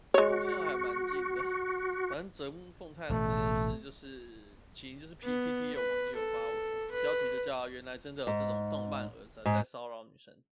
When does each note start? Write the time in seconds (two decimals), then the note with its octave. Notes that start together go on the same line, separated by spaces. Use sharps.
0.14 G#3 F#4 C#5
3.09 A1 B2 A3
5.23 B3
5.75 B4
6.16 A4
6.91 B4
8.27 G#2
9.46 G#2